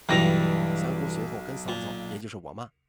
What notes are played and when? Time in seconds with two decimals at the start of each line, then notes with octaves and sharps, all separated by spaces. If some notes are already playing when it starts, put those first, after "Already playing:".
0.09 B1 G2 E3 G3 A#6 F7
1.68 A#2